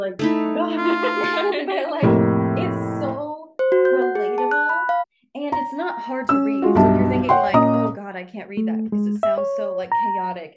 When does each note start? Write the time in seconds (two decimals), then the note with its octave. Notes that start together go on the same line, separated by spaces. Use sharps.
0.19 A3 D#4 E4
0.77 F4
1.24 A5
2.02 F2 A2 C3 A#3
3.59 C5
3.72 F#4
3.85 G6
4.02 F#5
4.15 G#4
4.38 A5
4.51 F#6
4.69 B5
4.89 F5
5.52 A#5
6.29 C#4 E6
6.62 G#3 F4 F#4
6.75 B1 G2 E5 A5
7.29 C#5 F#5 G5 C6
7.53 A#2 C#4 D#5 A#5 D#6
8.57 A3
8.92 G#3
9.23 E5
9.38 C#5
9.92 A#5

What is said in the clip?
like, oh my god, but like it's so relatable and it's not hard to read so if you're no. thinking like oh god i can't read that because it sounds so like chaotic